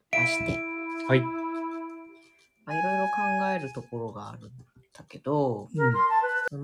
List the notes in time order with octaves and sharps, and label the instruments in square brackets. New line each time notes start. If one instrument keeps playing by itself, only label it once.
[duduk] E4 [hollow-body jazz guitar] E5 [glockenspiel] D7
[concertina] G#5
[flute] A#4
C6
A5
B4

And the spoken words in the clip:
まして、はい。まあ、いろいろ考えるところがあるんだけど、うん。